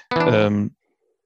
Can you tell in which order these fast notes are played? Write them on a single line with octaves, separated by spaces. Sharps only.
B3 E3 D4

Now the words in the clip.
ähm,